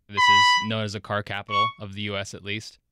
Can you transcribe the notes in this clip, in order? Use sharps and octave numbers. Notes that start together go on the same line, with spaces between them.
B5
C#6